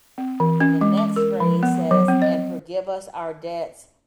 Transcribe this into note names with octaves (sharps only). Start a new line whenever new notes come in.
C4
E3
C#4
G#3
D6
A#4
F3
B3
F#3
C4
D#5